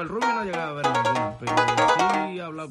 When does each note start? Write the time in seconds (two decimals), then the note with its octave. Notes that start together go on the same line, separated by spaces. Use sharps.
0.21 E3 B3 F#4 A#4
0.53 E3 B3
0.84 E3 B3 G#4 B4
0.94 A#4 C#5
1.05 A#4 C#5
1.15 D#3 F#3
1.47 D#3 F#3
1.57 G#4 B4
1.68 G#4 B4
1.77 D#3 A#4 C#5
1.82 A#3
1.88 G#4 B4
1.99 F#4 A#4
2.09 A#3
2.13 D#3